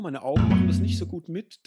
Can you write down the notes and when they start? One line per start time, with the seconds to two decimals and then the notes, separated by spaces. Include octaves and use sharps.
0.36 E2 A2
0.50 F#2 F#3 A3 B3